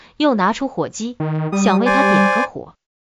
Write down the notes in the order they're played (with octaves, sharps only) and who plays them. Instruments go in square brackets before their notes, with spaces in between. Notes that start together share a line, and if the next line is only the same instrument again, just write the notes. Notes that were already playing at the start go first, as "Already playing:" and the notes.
[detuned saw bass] D#3
[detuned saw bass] G3 [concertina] D#6
[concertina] C5 D5 G#5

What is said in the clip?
又拿出火机，想为他点个火。